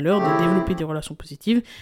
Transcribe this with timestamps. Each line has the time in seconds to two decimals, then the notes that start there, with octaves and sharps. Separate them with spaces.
0.10 G4
0.14 A3
0.19 C#3
0.23 C4
0.27 E4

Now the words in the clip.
l'heure, de développer des relations positives